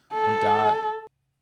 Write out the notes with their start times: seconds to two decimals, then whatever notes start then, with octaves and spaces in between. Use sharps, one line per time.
0.13 A4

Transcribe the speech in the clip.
Und da